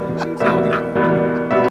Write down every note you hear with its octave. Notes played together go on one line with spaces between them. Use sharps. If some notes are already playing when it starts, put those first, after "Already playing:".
Already playing: E2 B2 G3 A#3
E2 B2 G3 A#3 E5
E2 B2 G3 A#3
B2 G3 E5